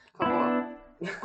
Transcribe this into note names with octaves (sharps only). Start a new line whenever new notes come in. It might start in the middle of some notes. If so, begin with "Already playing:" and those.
B3 D4 E4